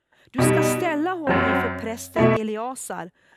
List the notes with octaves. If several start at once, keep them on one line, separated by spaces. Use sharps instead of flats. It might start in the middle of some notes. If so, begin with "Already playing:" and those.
B2 G3 D#4
F#2 F#3 C4
B2 A3 E4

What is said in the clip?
Du ska ställa honom inför prästen Eliasar